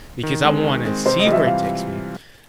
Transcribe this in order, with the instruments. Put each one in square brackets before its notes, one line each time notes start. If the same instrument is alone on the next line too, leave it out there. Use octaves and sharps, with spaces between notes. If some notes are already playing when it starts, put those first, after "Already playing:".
[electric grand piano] D#3
G#3 C4
D#3
G#3 C4
[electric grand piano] C3 [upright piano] C5
[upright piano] D#5
[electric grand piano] E3 G3 C4 F4
[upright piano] E5
[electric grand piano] C3 [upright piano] F5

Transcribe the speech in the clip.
because I want to see where it takes me.